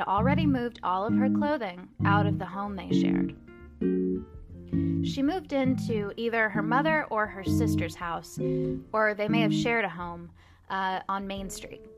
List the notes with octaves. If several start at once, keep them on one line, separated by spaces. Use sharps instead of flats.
E2 C3 D#3 F#3
A2 G#3 D#4
G#2 D#3 F#3 A3 D#4
C#3 F#3 C#4 E4 A4
F#3 A3 C#4 F#4 A4
F#2 E3 A3 C#4 E4
A2 E3 G#3
E3 A3 D#4
F#2 D#3 G#3 D#4 A4
D#3 A3 C4 F#4 C5
D#3 G#3 D#4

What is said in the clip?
already moved all of her clothing out of the home they shared. She moved into either her mother or her sister's house, or they may have shared a home uh, on Main Street